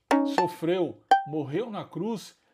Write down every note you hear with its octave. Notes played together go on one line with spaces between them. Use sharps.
C#4 D#4
A5
G5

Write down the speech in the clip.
sofreu, morreu na cruz